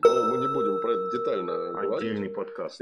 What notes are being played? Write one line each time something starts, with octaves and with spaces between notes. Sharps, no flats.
A#4 E6